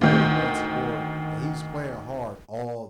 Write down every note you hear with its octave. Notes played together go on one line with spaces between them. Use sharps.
D2 D#3 G6